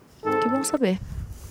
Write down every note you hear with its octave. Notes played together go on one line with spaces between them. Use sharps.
G#2 D#3 G#3 C4 A4